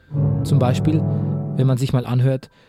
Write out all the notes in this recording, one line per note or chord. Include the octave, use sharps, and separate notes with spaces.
G#1 C#2 F#2 A#2 D3 C#4
A#1 G#2 D3 E3 F#3 G3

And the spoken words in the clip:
Zum Beispiel, wenn man sich mal anhört,